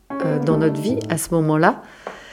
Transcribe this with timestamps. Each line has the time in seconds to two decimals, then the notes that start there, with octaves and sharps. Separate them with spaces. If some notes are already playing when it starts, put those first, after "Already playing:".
0.10 C#4
0.21 C4
0.30 B3
0.40 A#3
0.49 G3 A3 D#4
0.89 A2